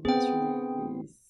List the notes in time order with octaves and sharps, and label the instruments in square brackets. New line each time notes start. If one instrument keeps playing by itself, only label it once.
[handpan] B3 C4 [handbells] G#4 G5